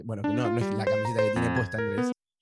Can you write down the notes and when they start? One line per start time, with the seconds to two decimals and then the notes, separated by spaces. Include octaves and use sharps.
0.24 D4
0.45 F4
0.61 G3
0.87 C5
1.05 A#5
1.19 C5
1.36 F2
1.56 G#6
1.78 A#4
1.98 B3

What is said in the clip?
Bueno, que no, no es la camiseta que tiene puesta Andrés,